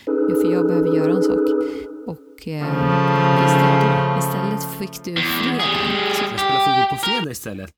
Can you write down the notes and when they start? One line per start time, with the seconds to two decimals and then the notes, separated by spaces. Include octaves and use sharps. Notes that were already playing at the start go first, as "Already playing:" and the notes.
0.07 C#4 D#4 G#4 A4 B4
2.64 C#3 F3 A3
5.16 E2
5.60 G3 G#4
6.38 G4
7.03 A#4